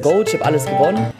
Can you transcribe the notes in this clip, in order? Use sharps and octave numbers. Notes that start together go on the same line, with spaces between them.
E5
A4
C3
G3
E4
A#2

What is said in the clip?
Goat, ich habe alles gewonnen.